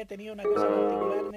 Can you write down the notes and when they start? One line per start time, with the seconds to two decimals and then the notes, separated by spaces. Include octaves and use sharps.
0.45 G#4
0.56 G#2 A#4
1.01 G4